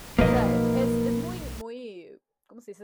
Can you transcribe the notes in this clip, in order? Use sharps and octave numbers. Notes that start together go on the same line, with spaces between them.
B1 F3 A#3 B4 D#5